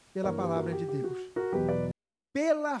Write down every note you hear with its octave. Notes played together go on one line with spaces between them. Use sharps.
G2 E3 A#3 A#4 C#5
G4 B4
F#4 A#4
G4
G4
F#4
F#4 A#4
E2 B2 F#3 G4 B4
B4 D5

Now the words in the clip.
pela palavra de Deus. Pela